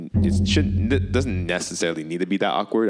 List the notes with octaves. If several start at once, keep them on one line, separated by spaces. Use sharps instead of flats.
F#1 F2 G3 G#3